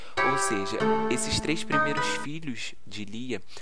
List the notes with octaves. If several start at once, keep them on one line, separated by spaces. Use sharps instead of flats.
E4 G4 C#5
A3 A4
D#4
B4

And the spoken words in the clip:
Ou seja, esses três primeiros filhos de Lia,